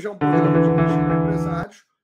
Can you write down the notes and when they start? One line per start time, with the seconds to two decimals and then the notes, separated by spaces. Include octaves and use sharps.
0.21 D3
0.33 E3
0.44 D3
0.54 E3
0.67 D3
0.78 E3
0.89 D3
1.10 E3